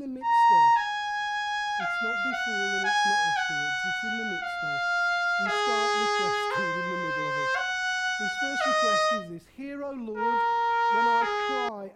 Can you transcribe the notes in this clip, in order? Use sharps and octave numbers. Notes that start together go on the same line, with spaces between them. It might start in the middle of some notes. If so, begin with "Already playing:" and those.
A#5
G#5
F5
F#5
G#5
F#5
F5
G#4
C5
F#5
D#5
A#4
G#4